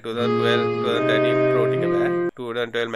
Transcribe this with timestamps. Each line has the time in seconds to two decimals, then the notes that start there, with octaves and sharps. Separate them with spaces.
0.14 A#2 A#3 G#4
0.86 C3 D#4
1.79 F3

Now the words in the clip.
2012 ප්‍රෝටික බෑ. 2012